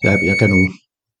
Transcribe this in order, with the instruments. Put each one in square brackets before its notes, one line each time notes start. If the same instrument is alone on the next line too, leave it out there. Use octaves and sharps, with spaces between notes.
[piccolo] C#7